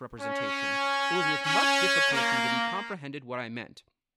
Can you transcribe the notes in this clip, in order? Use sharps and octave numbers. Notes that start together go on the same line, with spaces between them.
C#4
C#4
A#3